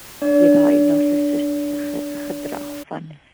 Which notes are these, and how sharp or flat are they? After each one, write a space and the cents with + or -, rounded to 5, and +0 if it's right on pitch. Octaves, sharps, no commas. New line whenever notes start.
D4 +0 D5 -45